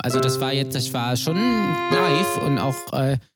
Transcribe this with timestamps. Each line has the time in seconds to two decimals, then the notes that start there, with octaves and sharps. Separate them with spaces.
0.10 C3 E5
1.30 F4
1.91 G#4 C#5